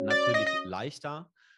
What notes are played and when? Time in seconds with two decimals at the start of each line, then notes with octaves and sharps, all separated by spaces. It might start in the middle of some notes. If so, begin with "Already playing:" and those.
Already playing: C#4 F#4 C#5
0.10 D5
0.34 D#5
0.47 D#5